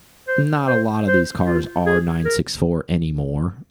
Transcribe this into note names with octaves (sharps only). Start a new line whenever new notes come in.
C5
C5
C5
F4
G#4
A#4